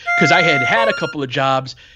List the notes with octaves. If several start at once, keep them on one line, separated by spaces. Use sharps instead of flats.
F5
C#5
F6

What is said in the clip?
Because I had had a couple of jobs,